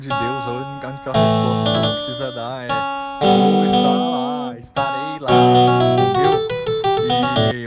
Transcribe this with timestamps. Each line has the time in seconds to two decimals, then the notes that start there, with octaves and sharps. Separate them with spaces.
0.11 C#4
1.14 A2 E3 A3
1.66 D4
1.75 E4
1.83 D4
2.70 C#4
3.21 D3 G3 B3
3.73 B3
4.77 C#4
5.28 B2 F#3 B3 C#4
5.55 B3
5.67 C#4
5.80 E4
5.98 G4
6.15 F#4
6.24 G4
6.32 A4
6.50 B4
6.67 A4
6.84 G4
6.97 A4
7.10 B3
7.23 C#4
7.36 A2 D4